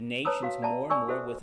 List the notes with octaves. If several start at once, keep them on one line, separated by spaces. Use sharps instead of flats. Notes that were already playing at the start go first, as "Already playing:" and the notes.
B4 C#5 A5 A#5 D#6 E6
F#4 F5
D5 E5 A5 A#5
D5 G#5 C#6 E6
F#4 A4 C5 E5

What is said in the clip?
nations more and more with